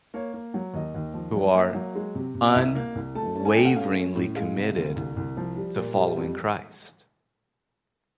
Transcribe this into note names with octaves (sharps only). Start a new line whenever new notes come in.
A#3 C#5
A#3
F#3
D#2 D#5
D#2
F3
F#3
A#3
F#3
G#3
C3
C3
D#5
C2 E5
A#3
C2
A3 A5
C#4 A5
G#5
A3 G5
F#5
C#4 F5
C#4
A2
G#3 F5
C3
D2
C2
C2
F3
G3
A#2
G3
F2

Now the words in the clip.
who are unwaveringly committed to following Christ.